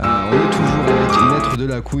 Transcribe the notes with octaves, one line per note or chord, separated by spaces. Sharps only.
A#2 E6
F3 G#3 C4
A#2
F3 G#3 C4
D6
A2 D#6